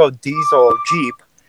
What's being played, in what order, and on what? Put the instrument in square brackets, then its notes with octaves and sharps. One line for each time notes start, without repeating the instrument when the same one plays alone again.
[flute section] D6